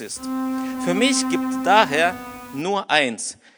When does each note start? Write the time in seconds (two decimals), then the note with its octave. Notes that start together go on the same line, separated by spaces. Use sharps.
0.19 C4
0.75 C4
1.83 B3